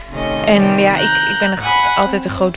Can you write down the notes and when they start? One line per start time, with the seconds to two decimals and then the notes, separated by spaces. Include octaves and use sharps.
0.11 C3 D#3 A3 C#4 D#5
0.59 C3 D#3 B3 G5
0.94 A#5 F#6 G6
1.62 F#5 G#5 B5
2.04 C4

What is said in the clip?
En ja, ik, ik ben altijd een groot